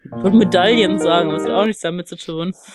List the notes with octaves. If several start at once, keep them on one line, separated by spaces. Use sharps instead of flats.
A#2
F3
A#2
F3
D#4
D#4
A#4
G3
D#4
A#3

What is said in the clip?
Ich wollte Medaillen sagen, aber es hat auch nichts damit zu tun.